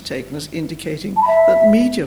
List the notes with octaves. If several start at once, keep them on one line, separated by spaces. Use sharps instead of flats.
A5
B5
E5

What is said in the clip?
taken as indicating that media